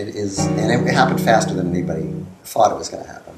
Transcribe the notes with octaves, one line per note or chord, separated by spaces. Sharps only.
F#2 D#3 F#3 D4 C#5 G5